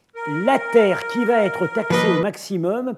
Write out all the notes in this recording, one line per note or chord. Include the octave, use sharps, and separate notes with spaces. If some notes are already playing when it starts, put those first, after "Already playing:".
A#4
F3 A#3 B4 D#5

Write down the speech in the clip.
la terre qui va être taxée au maximum